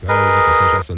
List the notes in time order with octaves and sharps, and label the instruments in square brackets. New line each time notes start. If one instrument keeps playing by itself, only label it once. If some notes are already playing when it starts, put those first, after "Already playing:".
[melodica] G#4 A#4 B4 D#5